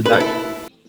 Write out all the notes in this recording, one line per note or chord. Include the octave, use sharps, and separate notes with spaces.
B4
A4
E4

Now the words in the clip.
idade.